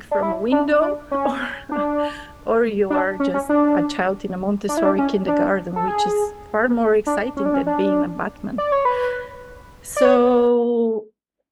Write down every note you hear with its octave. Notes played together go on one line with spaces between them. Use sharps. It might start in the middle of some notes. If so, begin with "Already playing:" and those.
D4
E4
D4
D4
C#4
D4
D4
C#4
C#4
D4
D4
E4
D4
C#4
D4
A4
G#4
D4
C#4
D4
C#4
D4
D5
C#5
B4
D5
C#5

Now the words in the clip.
from a window or or you are just a child in a Montessori kindergarten, which is far more exciting than being a Batman. So